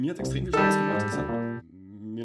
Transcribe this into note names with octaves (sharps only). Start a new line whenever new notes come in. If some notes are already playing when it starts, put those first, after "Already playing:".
C2
D#3 G3 A4
G#2
D2
A#2